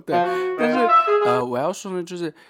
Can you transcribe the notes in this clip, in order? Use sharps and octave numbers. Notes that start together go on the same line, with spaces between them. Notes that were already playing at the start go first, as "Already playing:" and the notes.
F3
F#4
D#3
F4
E5
G#4
G#4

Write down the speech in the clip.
对，但是呃，我要说呢，就是